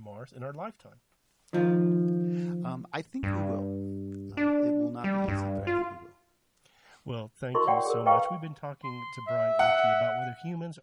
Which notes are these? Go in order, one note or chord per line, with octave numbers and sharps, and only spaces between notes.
D#3 F3
G2
D4
G3
G2
F4
E4 F#4 A#4 D#5 C6 C#6
C#5 D5 F#5 G5
G#4 A#4
B4 D#5 F5 G5 A#5 C#6
C6
E5
F#5